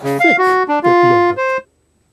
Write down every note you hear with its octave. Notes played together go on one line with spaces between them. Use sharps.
C#3
F5
F#4
D4
F4
C5